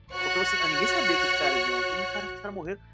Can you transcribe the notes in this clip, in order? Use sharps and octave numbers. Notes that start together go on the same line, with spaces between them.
F#4 C#5 C#6 F#6 C#7